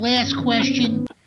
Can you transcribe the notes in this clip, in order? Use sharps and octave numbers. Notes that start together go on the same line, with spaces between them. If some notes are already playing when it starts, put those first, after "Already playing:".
Already playing: G2 C4
G#2 D#3 B3 C#4
B3
C#4
C4
G#2 D#3 B3